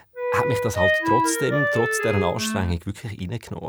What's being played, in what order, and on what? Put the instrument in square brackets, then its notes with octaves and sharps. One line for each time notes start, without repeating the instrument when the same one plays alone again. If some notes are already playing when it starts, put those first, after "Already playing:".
[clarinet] B4
D#5
E4
A#4
D5
A4
G#4
A3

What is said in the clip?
hat mich das halt trotzdem, trotz dieser Anstrengung wirklich reingenommen.